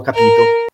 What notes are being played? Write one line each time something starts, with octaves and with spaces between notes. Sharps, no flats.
A#4